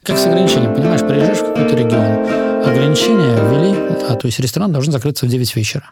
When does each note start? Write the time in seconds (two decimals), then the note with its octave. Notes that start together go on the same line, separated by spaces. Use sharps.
0.10 C3 G3 C4
0.46 F3 A3 D4
0.83 F3 A3 D4
1.19 A#3 D#4 A4
1.55 A#3 D#4 A4
1.92 A3 C4 D#4 A#4
2.27 A3 C4 D#4 A#4
2.64 A#3 F4 A#4
3.00 A#3 F4 A#4
3.36 G3 C4 D#4
3.73 G3 C4 D#4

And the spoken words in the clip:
Как с ограничением, понимаешь, приезжаешь в какой-то регион, ограничения ввели, а то есть ресторан должен закрыться в 9 вечера.